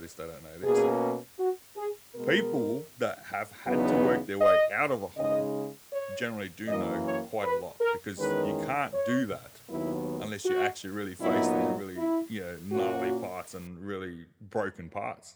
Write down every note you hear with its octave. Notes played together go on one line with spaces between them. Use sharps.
B2 A#3 C#4 G#4
F#4
G#4
B2 G#3 B3 A#4
E2 C#3 F#3 B3 D#4
D#5
C#3 G#3 D#4 D#5
C#5
F#2 E3 A#3 D#5
C#5
B4
A#4
E2 D#3 G#3 C#4 B4
C#5
D#2 D#3 F#3 B3 E4
F#4
A#2 F#3 B3 D#4 E4
E4
A#2 A#3 C#4 F#4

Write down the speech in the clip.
this they don't know this people that have had to work their way out of a hole generally do know quite a lot because you can't do that unless you actually really face these really you know gnarly parts and really broken parts